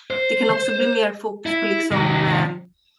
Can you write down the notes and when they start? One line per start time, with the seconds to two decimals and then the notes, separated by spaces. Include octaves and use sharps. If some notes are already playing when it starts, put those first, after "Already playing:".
0.11 C5
1.46 E4
1.91 C3 D#3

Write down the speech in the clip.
Det kan också bli mer fokus på liksom eh,